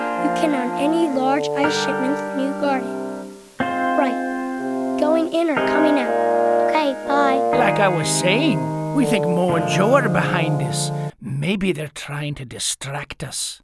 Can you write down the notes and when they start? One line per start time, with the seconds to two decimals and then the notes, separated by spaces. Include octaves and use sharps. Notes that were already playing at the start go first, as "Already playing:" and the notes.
Already playing: A#3 D4 F4 G#4 C5
0.16 F3
0.65 F3
1.14 D3
1.64 G3 D4 G4 A#4
2.62 C3
3.60 G#2 C4 F4 C5
4.58 C3
5.57 C3 G#3 D#4 A#4
6.06 A#2
7.04 A#2
7.53 D#3 G#3 D#4 G#4
8.02 C3
9.00 D3
9.49 A#2 D3 F3 G#3
9.98 G#2